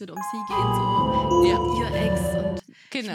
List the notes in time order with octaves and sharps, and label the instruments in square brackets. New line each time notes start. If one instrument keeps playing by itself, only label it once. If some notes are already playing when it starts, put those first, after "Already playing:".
[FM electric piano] G#5 C6
[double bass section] B1 A#2 [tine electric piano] G4 G#4 [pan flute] B5
[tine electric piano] D2 G#2 E3 [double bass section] G3 A3 C4
[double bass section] A#2 D3 [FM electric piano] F4
[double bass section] F2 F3 F#3 [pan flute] D5